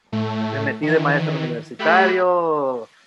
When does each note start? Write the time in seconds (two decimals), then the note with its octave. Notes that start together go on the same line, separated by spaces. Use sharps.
0.12 A2 A3
0.83 D#3 E3
1.79 A3 G4 E5 B5 F#6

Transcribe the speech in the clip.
me metí de maestro universitario,